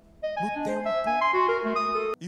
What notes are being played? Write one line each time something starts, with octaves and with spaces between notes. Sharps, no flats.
D#5
G#5
D4
C5
E5
G#5
C6
F#4
A#4
A3
D#6
A4